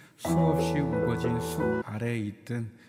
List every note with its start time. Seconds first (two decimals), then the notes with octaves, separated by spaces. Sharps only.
0.25 E2 E3 E5
0.37 C#5
0.47 B4
0.59 A4
0.93 B4
1.03 A4
1.24 A4
1.60 A2 F#3 B4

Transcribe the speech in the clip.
수없이 우거진 숲 아래에 있든